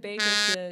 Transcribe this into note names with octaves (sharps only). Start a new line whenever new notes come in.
G#3